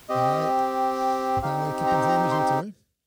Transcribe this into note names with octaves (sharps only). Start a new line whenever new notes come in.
C4 G4 D#5
C4 D#4 G4 F5
A#5
A#5
C6